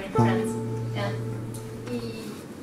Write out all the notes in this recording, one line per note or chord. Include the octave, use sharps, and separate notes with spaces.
A#2 A4